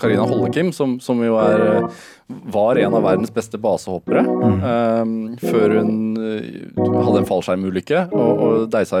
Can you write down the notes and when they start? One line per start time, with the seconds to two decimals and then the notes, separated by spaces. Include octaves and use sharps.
0.04 A#2 F#3 B3 D4 F#4
1.39 F3 A#3 F4 A#4 D5
2.73 D#3 F#3 A#3 D4 F#4
4.07 F#3 B3 D#4 F#4
5.42 F3 G#3 B3 F4
6.77 G#2 F#3 B3 D#4 F#4
8.11 D#3 G#3 D#4 G#4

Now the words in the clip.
Karina Hollekim, som, som jo er, eh, var en av verdens beste basehoppere. Mm. Eh, før hun hadde en fallskjermulykke og, og deisa